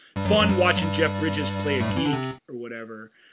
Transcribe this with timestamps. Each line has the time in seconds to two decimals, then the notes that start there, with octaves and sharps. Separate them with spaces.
0.16 G2 G3
0.25 F#2 F#3
0.33 E3
0.40 F#2 F#3
0.49 G2 G3
0.76 F#3
0.82 G2 G3
1.80 A2 A3
1.89 G2 G3
1.96 E3 E4
2.05 D3 D4
2.13 C3 C4